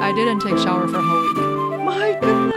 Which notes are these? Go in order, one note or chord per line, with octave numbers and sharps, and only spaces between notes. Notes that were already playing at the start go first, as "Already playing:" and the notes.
Already playing: D3 C4 G4 C6
E6
E3 A3 C4 E4 D6
E6
D6
D3 G3 D4 D6
C6
E5
G5
E5
C3 A3 C4 G4 D6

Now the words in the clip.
I didn't take shower for a whole week. My goodness.